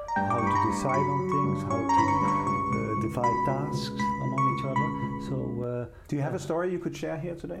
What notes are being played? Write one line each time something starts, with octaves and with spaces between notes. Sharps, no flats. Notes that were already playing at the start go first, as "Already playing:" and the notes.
Already playing: D5
A#5
G2 G5
D6
C#6
G2 B5
A#5
G2
C#6
F#3 B5
F#3
C#6
G2
C#4 C#6
A#5
G1 B5
C#6
G2
C#6
C#2 C#6
C#2 C#6
C#2
B2 B5
C#2
C#2
C#2 B5
C#2
C#6
C#2
C#2 B5
C#2
C#2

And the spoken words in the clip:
how to decide on things, how to uh, divide tasks among each other. So, uh, do you have a story you could share here today?